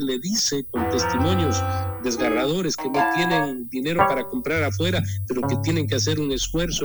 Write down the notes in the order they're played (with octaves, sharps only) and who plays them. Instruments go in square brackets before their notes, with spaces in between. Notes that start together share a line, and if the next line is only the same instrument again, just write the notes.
[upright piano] E2 G2 B3
[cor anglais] F3 [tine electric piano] A#5 E6
[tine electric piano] F#2 [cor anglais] C4
[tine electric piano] D#4 [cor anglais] G#4
[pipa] D#3
[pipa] D3 F5 A5 [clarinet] E4
[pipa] A#3 [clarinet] C#5
[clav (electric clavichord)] G3 C#5
[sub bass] G2
[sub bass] G#2 [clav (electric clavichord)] C#3
[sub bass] F1